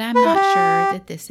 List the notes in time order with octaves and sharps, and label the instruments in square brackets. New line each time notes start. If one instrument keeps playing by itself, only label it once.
[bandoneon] B4
E4
G4